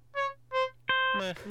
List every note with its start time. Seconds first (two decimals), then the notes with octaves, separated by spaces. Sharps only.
0.16 C#5
0.53 C5
0.89 C5